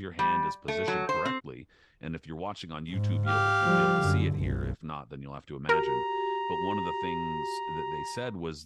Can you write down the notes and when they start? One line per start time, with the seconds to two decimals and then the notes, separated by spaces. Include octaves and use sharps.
0.19 G3
0.68 A3
0.88 F#3
1.09 C5
1.25 C4
2.90 G#2
3.26 G4 F5
3.63 F3 G3
3.99 F#2 D3
4.34 F#1 B1
5.69 F#4 G4 A#4 A#5